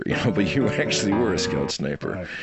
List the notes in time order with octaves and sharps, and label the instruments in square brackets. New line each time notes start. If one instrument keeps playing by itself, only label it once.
[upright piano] D3
F#3
D3
F#3
F2
A#3